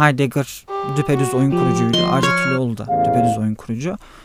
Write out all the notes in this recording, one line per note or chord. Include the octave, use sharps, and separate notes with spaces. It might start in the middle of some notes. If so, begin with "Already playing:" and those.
G4
F#4
F3 G4
F3 D#5 C6
C#5 F6
A1 E2 C#3 F5